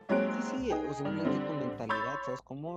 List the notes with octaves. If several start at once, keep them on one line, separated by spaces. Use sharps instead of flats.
D#2 F#3 G#3 C4 F#6 D7
D#4 G#4 G5
G2 D#3
D3 G3 C4
C#5 B5 C6 E6 G6 A6